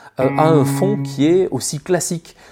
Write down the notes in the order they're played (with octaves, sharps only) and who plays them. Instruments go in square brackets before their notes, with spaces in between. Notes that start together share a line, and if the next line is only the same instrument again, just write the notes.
[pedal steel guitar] C#3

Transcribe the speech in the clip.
euh, a un fond qui est aussi classique.